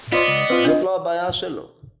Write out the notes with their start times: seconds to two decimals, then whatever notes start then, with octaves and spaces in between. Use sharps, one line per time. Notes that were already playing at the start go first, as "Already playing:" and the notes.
0.12 B3 F4 C5 D5 D#5
0.28 C#2
0.50 C4 F4 B4
0.65 D4 D#5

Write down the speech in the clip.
זאת לא הבעיה שלו.